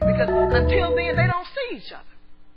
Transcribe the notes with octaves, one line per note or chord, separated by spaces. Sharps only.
B1 F#3 D#5
F#4 E5 A5
D#2 B4
B1 B2